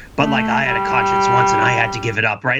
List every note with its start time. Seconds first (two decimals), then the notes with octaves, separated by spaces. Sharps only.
0.20 A3
0.67 G3